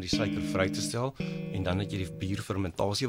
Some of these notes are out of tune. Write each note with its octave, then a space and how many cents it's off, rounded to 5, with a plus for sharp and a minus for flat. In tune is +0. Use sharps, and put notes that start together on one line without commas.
D#3 +0 G#3 +5 D4 +0
D#3 +45 F#3 +0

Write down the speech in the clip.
die suiker vry te stel en dan het jy die bierfermentasie